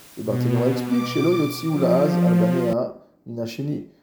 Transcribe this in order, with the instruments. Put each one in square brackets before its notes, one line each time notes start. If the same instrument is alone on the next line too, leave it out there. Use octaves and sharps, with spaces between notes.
[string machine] B2
D6
F3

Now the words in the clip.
Le Barthénora explique chez Yotsi ou Albanea Minasheni.